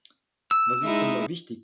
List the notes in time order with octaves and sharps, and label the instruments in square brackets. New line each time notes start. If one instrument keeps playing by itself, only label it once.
[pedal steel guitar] E6
[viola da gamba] G#3 D#4 E4